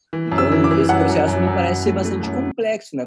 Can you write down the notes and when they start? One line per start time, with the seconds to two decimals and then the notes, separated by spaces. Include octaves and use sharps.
0.13 E3
0.32 F#2
0.38 E6
0.52 E3
0.64 D6
0.71 E3
0.89 F#2 F#5
1.09 F#2
1.28 F#2
1.47 F#2
1.66 F#2
1.86 A3
2.05 A3
2.23 F#2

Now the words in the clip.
Então, esse processo me parece ser bastante complexo, né?